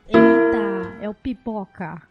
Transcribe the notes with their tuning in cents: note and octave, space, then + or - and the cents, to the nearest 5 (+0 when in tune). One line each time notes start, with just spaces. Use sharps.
A#3 -15 E4 +20